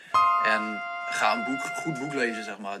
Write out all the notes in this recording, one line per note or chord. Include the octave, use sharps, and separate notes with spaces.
F5 C6 D#6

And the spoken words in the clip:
En ga een boek, goed boek lezen, zeg maar.